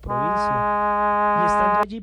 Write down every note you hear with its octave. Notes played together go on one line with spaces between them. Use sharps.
G#3